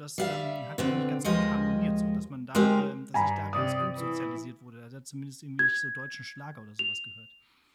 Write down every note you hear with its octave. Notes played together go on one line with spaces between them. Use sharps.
G3 E5 F5
B2 D3 C4
D#2 F3 G#3 D#5
G#3 C4 D#4 G4 A#4
G2 G#5 A#5 B5
C3 D5 D#6
E3
G#6
F7